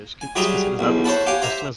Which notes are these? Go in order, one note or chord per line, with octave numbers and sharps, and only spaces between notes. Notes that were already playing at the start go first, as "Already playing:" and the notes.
G#5
F#3 G3 G#4 E5 A#5 C6
B1 E2
C5 C#5 E5 F#5 A5 B5
G4 F5 F#5 G#5
C5 E5 A#5